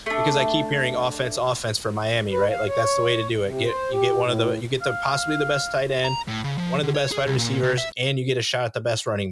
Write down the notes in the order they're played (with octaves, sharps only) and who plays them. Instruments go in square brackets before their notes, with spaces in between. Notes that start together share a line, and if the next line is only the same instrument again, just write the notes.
[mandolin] A3 D4
[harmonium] B4
F5
C#5
C3
C5
G4
A2
[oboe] F5
[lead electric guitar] A#5
A2
C#3
F3
D3
C#5
G#4
C2
A#2
C3
E5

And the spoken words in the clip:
Because I keep hearing offense, offense for Miami, right? Like that's the way to do it. Get you get one of the you get the possibly the best tight end one of the best wide receivers and you get a shot at the best running